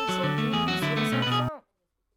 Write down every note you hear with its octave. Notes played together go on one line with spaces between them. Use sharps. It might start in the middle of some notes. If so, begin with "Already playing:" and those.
Already playing: A4
F#3
D3
A3
E2 G#4
F#3 F#4
D3 E4
A3 B3
B2 C#4
B4
B2 G#4